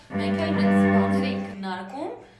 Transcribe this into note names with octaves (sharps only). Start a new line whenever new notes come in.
G2
G2